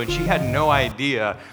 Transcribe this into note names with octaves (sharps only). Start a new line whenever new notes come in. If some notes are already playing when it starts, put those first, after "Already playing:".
F1 D3 F4
F3 D#5
B1 G#2
C#2 A2 E5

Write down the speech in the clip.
And she had no idea